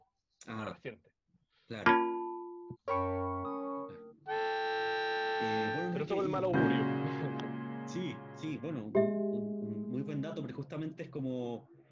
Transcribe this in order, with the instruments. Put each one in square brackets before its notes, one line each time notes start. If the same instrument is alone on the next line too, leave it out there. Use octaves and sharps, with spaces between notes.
[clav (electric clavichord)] A#3 C#4 [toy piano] F4 A5 B5
[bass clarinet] F#2 [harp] A#4 G5 A5 [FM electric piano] C#5 B5 C#6
[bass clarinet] C#4 [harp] D#6
[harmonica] A4 G5
[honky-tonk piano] A#2 G#3 [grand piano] C#3 F#4 G6
[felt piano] G#3 [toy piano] G4 E5